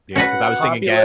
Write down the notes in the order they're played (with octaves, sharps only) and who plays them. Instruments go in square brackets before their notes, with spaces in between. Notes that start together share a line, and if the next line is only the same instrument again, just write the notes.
[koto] C#4 F#4 B4 [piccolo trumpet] F#5